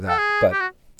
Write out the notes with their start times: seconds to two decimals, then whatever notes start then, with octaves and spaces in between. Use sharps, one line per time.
0.08 A4
0.18 G#4
0.52 G4
0.60 F#4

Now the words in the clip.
that, but